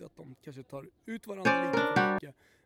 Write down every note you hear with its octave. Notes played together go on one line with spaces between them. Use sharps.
C#4 C5 D5
D4 A#4
G3 F#4 G4